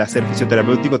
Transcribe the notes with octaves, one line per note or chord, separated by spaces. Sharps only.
A2 C#3 G3 A#3
G3 A#3 C4 E4